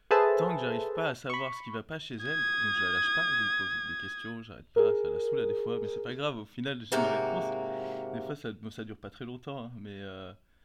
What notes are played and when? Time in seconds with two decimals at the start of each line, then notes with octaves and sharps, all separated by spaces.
0.11 G#4 A4 B4 C5 E5 A5
1.30 B5 C#6
2.23 D#6 G#6
4.76 G#4 A#4
6.92 G#2 C3 A#3 F#4